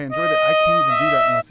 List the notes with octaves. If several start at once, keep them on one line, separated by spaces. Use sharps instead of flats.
D#5
E5